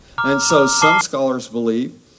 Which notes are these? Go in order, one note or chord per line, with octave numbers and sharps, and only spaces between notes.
A#5 D6 F6
A#5 D6 F6
A5 D6 F6 C7 G7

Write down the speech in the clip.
And so some scholars believe